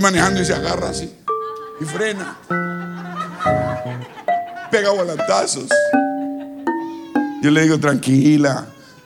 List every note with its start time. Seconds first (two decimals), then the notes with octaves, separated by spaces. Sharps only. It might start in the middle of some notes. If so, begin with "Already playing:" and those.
0.18 C2 F#2 C3 G4 A#4 F5
1.28 A4 D6
2.50 F3 E6 F#6 B6
3.46 F2 A2 C#3 D#5 F#5 B6
3.85 B2
4.28 F5
5.19 E5
5.71 D5
5.93 C#4
6.67 E4
7.15 D4